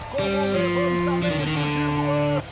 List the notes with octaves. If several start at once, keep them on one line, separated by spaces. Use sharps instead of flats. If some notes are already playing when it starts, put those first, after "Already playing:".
G3
F3
F3
D#3
D3
D#3
D3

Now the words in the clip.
como levantamento de Luan.